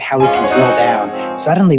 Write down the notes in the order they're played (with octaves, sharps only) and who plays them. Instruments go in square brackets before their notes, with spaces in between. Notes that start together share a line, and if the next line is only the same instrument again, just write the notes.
[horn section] F3 G#3 C#4 F4 [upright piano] G#5
[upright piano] F#5
C#5
[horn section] F3 C4 D#4 F#4 [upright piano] D#5
[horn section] G#2 F3 C4
G#2 F3 C4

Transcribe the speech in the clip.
how we can drill down, suddenly